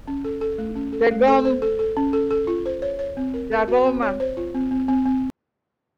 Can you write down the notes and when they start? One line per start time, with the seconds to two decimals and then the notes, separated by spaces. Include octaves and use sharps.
0.08 C#4
0.24 A4
0.41 A4
0.58 A3
0.76 C#4
0.93 A4
1.11 A3
1.28 A4
1.45 C5
1.62 A4
1.79 A4
1.97 C#4
2.13 A4
2.31 A4
2.47 F4
2.66 C5
2.82 C#5
2.99 C#5
3.17 C4
3.34 A#4
3.51 A#4
3.68 F#4
3.85 C4
4.02 C#5
4.20 C5
4.37 F4
4.54 C4
4.71 C4
4.88 C4
5.06 C4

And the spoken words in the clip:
De gom. La goma.